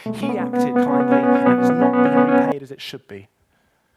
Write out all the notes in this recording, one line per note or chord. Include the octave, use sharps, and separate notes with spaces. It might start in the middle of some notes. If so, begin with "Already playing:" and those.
B2 G#3 A3
C#4
B3
B3
B3
C#4
B3
C#4
B3
C#4
B2 F#3 B3
C#4
B3
C#4
B3
C#4
B3
C#4